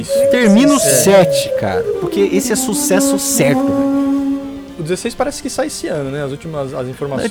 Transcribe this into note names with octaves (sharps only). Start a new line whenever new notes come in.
C#5
D5
D#5
E5
D5
D#5
D5
C#5
C5
A#4
G#4
G4
F4
E4
D4
C#4
B3
C4
D4
C#4
A#3
B3
C4
C#4